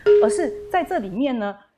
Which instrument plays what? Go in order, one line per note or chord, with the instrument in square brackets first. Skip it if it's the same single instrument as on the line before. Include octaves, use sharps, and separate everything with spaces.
[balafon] G#4